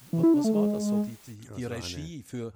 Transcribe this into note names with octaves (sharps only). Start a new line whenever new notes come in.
E3
E4
D4
A3
G#3